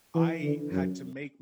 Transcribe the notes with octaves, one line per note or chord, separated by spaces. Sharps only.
E3
D3
F#2